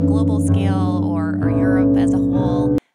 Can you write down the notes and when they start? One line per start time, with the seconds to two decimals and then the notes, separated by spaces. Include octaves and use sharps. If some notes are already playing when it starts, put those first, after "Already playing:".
Already playing: F#2 E3 A3 D4
0.48 G2 F#3 A3
1.40 B1 A2 F#3 C#4
2.32 C#2 B2 G3 D4